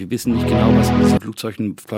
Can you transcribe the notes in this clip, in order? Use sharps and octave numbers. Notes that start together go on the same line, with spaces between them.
E2 B2 G#3 B3